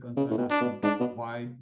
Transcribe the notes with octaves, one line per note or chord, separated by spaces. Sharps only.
C#3
A2
B2
D4
B2
G#2 D4
B2